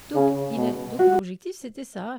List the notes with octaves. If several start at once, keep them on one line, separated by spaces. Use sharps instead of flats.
C#3
B2
F#4